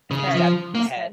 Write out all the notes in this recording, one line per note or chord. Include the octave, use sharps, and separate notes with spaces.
C#3
F3
A#3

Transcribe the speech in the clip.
I think head. he stabs him in the head.